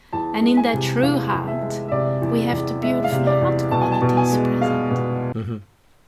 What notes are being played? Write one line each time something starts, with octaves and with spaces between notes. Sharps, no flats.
E2 A5
G#3
G#5
C3
E2 F5
E2
E5
G#3
E5
C3 D5
E2
E2
G#3 E5
F5
C3
D5
E2
B2 A5
G#5
A5
B2
G#5
G#3
G#3 F5
B2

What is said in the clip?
And in that true heart, we have the beautiful heart qualities present. hmm